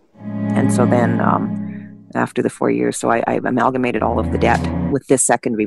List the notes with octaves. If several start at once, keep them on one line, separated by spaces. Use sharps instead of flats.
A2 F3 G#3 C#4
E2 C#3 F3